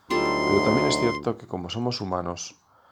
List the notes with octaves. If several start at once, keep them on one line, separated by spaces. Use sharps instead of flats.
D2 F#3 G3 D#4 F4 A4 C6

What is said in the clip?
pero también es cierto que como somos humanos,